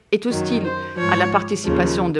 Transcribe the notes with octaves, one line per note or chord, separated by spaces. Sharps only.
F#2 D#3 F#3
C5
G#2 F3 C#5
D#2 C#3 F3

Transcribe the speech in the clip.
est hostile à la participation de